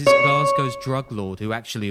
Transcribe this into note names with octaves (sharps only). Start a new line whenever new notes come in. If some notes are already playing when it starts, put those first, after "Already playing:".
C#5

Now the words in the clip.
it's Glasgow's drug lord who actually